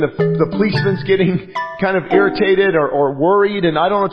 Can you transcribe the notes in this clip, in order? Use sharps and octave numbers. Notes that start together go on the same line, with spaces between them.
E3 G#4 D5
G3 D4
B2 D3 A5 F#6 G#6 A6
E5 B5 D6 A6
C4 D#4 A4 B4 F5 F#5